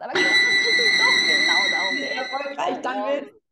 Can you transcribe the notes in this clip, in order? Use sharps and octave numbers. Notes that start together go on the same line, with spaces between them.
B6 C7